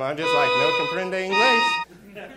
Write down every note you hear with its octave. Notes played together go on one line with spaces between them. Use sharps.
B4 D#6
A#5 D#6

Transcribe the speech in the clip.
I'm just like, no comprende English.